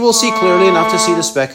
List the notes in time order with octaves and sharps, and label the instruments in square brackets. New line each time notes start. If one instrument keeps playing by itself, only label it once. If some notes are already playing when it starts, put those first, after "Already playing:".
[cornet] A3 [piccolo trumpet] C#6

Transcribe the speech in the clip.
will see clearly enough to see the speck